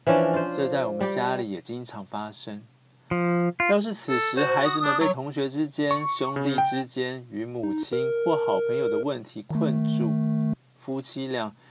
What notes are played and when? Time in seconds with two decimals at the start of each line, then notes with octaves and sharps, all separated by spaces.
0.07 E3 F3 C#4 D4
0.33 F4 C5
1.01 G3 G4
3.11 F3
3.60 F4
4.09 A4
4.37 F#4 C5
4.65 D#6
4.83 D4
5.01 F#3 C#5
5.91 C#6
6.36 C#3
6.58 G5
7.63 D#4
7.93 A#4
9.50 D#3 A3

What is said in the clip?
这在我们家里也经常发生。要是此时孩子们被同学之间、兄弟之间、与母亲或好朋友的问题困住，夫妻俩